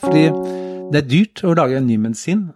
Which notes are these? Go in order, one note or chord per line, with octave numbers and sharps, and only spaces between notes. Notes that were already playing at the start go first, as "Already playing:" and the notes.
F#3 C#4